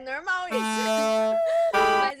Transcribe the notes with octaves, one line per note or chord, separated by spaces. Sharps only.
A3
E5
A2 G#3 G4 A4 B5